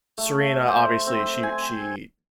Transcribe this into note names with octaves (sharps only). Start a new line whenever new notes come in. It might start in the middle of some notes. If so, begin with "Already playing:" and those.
A3
C5
C4
G#5